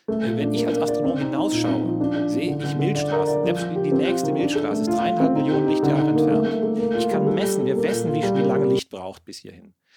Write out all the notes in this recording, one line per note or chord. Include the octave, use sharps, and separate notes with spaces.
A3
A#2
D4
A#3
A#3
D5
C4
D#4
D#4
A#2
C4
F3
D4
D4
A2
D3
D3
D3
D5
A#4
D5
F3
F3
G4
C4
F4
D#3
D4
A4
A3
F4
F4
C4
D#4
G4
D#4
D3
D#4
A#3
A3
A3
A3
A#3
F4
G3
A4
G3
A4
A#3
A#2
F4
G3
A#3
G3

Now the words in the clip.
äh, wenn ich als Astronom hinausschaue sehe ich Milchstraßen. Selbst die, nächste Milchstraße ist dreieinhalb Millionen Lichtjahre entfernt. Ich kann messen, wir messen, wie, wie lange Licht braucht bis hierhin.